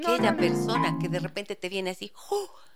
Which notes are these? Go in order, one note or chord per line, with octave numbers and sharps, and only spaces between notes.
C3 G3 A3 A#3 G4 B4
F2 G#2 D3 G#3 A#3 F4
D#2 E3 C#4 G#5 B5 C6